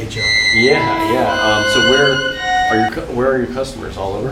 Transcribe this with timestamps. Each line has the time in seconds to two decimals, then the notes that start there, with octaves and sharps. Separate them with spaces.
0.18 B6 C7
0.74 E4
1.28 C5 F#6
2.36 F#5 A#6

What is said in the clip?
HR. Yeah, yeah. Um, so where are your cu- where are your customers all over?